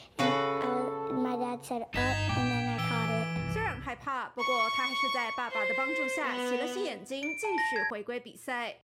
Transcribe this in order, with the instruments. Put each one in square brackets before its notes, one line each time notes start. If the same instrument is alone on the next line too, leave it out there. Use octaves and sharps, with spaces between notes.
[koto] C#3 F#4 B4 [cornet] A4
[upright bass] G1 B3 [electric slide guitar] D#4 D#5 [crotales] G#6 B6 E7
[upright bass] A#1 A2 [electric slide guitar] G5 [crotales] D6
[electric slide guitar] E3 [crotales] E6 D7 G7
[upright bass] G1 C2
[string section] C#6
C5
B3
[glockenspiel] D7
A5
A#6
G#6